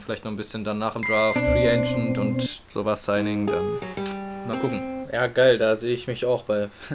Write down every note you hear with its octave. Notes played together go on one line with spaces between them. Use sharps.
B5 C7
B2 C4 D4
G#2
G#4
F#3
G3
C4